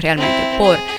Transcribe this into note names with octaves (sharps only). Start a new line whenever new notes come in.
C4 E4
G#4